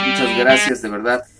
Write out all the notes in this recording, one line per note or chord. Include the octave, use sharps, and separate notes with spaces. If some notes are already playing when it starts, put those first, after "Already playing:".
Already playing: G3
G#3